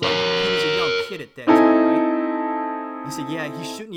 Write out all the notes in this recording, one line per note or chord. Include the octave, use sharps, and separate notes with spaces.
A#4 C#5
C4 D#4 E4 A4 G#5